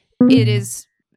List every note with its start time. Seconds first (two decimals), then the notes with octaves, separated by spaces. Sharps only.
0.21 B3
0.29 C4
0.37 A#2